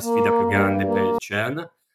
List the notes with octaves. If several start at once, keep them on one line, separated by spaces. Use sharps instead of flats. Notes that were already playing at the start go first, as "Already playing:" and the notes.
A#3
G2
A#3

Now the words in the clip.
sfida più grande per il CERN